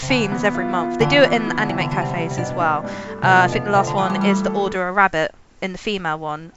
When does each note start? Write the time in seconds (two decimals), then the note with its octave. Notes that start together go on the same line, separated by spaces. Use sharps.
0.02 C3
0.09 D3 E3
0.32 B3
0.55 F4
0.78 F4
1.00 D3 E3
1.23 B3
1.46 E4
1.58 D3
1.69 C3 E3
1.81 D3
1.92 D3 G3
2.02 C3
2.11 D3
2.15 G3
2.31 C3
2.38 B2 D4
2.60 D4
2.84 G2
3.06 A3
3.23 C3
3.29 B2 F3
3.52 B2 F3
3.75 C3 A3
3.87 D3
3.98 E3 F3
4.10 G3
4.21 G3 A3
4.44 A4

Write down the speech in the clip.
themes every month. They do it in anime cafes as well. Uh, I think the last one is the Order a Rabbit in the female one.